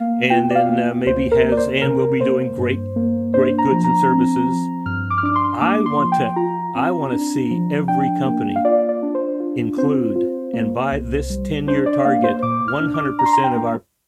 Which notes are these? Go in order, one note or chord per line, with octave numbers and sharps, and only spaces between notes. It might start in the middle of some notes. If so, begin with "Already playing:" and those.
Already playing: A#3 F5
F4 G5
D5
F5
A#3
D2 C5
A#4
A#3
D5
C5
C3 A#4
A#3 C5
G2
A#3
D4 C5
A#5
F3
A#5
C4
F3
G2 F6
D6
F6
D4 D6
C6
A#3 D6
C6
F3
G5
F4 A#5
C4
D4
F3
D4 G5
A#3
F5
F4 D5
D5
D4
C5
F4
C4 C5
F4
A#3
C2
G3
D4 C5
D5
A#3 F5
C5
A#2 D6
F6
D4
D6
D4 A#5
C6
A#5
G5
A#3